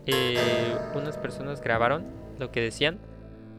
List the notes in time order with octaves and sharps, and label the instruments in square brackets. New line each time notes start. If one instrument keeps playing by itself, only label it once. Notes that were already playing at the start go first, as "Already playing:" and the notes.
[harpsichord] F4 A4 A#4 C#5
B2 D#3 E3 G3 A3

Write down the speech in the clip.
eh, unas personas grabaron lo que decían.